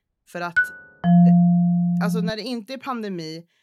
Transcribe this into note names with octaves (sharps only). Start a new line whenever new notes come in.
F#6
F3